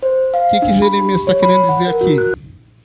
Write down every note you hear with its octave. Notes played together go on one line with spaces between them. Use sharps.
C5
F5
D4
B5
G4
C#5
B5
F#5
A#4
F#4
F#6